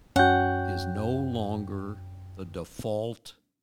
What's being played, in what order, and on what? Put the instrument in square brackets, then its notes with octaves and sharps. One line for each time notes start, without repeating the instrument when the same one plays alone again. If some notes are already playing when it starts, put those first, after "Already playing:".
[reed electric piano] F#2 G5 G6 [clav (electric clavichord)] C#4 F#4 [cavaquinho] F#5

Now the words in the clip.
is no longer the default